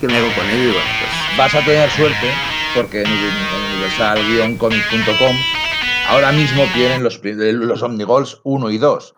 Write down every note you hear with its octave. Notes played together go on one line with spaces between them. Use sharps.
B2
G#2
F#2
G#2
D#3
E3
A2
E3
D#3
E3
G#3
A2
G#2
F#2
G#2
A2
G#2
C#3
E3
D#3
D#3
E3
G#3
A3
D#4
E4
E4
D#4
E4
D#4
B3
A3
G#3
F#3
E3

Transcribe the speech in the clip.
que me hago con ello y bueno, pues... Vas a tener suerte porque en universal-comics.com ahora mismo tienen los, pri- los Omnigols 1 y 2.